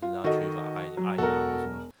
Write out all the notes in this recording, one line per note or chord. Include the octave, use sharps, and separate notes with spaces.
F4
D#3 F#4 A4 D#5
F#3
E1 F#4 A4 A#4 F#5